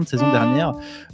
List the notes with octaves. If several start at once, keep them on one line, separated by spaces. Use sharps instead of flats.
D4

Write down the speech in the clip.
de saison dernière